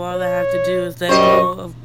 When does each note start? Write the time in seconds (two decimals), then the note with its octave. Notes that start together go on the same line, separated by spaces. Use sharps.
0.12 C#5
1.09 F#2 G3 C5 D#5 C#6